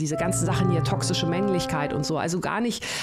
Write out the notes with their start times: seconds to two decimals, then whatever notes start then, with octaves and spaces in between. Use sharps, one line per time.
0.13 A#1 C#3 E5
0.45 G4
0.95 C4